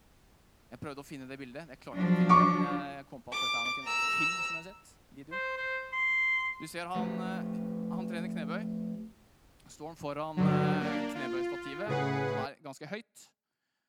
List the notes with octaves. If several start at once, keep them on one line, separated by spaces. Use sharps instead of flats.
F3 F#3 D4
C#6 D6
D6
A#5 E6
C5
C5
C6
F3 A3 G4 B4
G2 D3 F#3
A#3 D4
F4
A2 C#3 G#4 B4 F#5